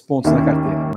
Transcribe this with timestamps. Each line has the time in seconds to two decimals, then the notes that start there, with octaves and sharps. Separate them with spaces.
0.24 D#2 D#3 A#3 C#4 E4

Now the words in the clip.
pontos na carteira, não